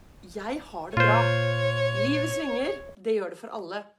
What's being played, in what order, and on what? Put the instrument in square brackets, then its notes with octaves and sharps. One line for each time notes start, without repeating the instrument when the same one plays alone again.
[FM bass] A#2 [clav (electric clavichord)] F4 C5 [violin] C#5